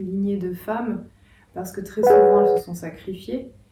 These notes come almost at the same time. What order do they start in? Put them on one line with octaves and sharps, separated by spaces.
B4 F#5 G#4 C#5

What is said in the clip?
lignée de femmes, parce que très souvent elles se sont sacrifiées.